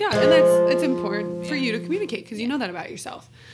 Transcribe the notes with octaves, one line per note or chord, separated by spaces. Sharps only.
F3 G#3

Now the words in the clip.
Yeah, and that's it's important for Yeah. you to communicate because you know that about yourself.